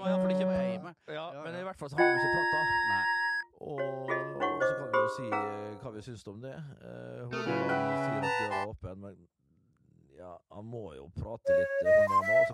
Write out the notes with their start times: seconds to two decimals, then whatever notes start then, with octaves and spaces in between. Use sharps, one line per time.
0.05 F#3
1.98 F4 D#5 F#5 G5 G#6
2.17 A#5
3.78 F#4 C#5
4.08 F4 F#4 G#4 A4 D#5
4.40 D4 E4 F#4 C#5 F#5 C#6
4.60 C5 D#5 D6
4.93 G4 G#4 C5 B5 C6 D#6
5.32 C#4 G#4 B4 F5 A#5 E6
7.33 A3 A#4 D#6 F6
7.46 C#3 F#3 E4 F4 B4
7.69 E5 F#5 G5 F#6
8.22 B4 A5 A#5
8.50 G4 E5 G#5 A5 B5 C6
11.45 C#5
11.84 D#5
12.07 C6
12.21 E5